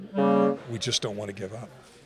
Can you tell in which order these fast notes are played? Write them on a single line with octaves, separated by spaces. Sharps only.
G3 C#3 A#3